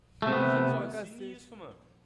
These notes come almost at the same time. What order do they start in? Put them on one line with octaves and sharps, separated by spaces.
A3 C3 B3